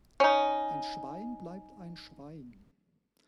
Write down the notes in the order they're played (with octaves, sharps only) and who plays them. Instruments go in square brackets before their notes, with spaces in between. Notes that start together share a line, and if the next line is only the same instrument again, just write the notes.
[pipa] C#4 D#4